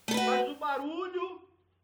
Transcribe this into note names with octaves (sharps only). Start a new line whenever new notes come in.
A3 F#4 A4 B4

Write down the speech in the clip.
Mas o barulho